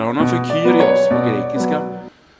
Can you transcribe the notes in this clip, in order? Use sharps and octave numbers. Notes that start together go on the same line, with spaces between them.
B2
D5
F#3 B3
C#5
B2 D5
F#3 B3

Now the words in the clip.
honom för Kyrios på grekiska.